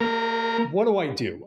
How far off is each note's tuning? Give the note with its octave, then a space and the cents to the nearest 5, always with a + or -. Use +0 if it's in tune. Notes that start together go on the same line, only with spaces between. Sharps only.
A#3 -35 A#4 +0